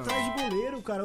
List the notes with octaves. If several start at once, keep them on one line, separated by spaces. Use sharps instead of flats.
E5 G5 B5 C6
D#5 G5 G#5
B5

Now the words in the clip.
atrás de goleiro, cara.